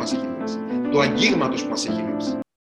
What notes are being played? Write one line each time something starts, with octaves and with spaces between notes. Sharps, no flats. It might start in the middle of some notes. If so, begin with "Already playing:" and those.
Already playing: A2 F3 D4 E4
C4
A3
B2 B3
D4
A3
B3
C4
D4
A2 F3 E4
D4
C4